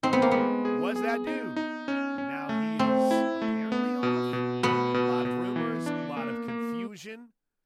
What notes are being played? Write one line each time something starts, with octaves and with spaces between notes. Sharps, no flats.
C4 D#4
B3
A#3
G#3 B3
G#4
G#4
D#4
D#4
C#4
C#4
A3
A3 C4
E4
A3
B3
B2
B2
B2 B3
B2
B2
E3
D4
A#3
A#3